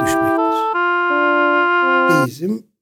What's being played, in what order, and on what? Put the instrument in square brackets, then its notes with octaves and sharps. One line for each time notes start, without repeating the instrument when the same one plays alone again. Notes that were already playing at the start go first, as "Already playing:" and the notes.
Already playing: [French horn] E4 [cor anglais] G4
[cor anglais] A4
F4
[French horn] D4
C4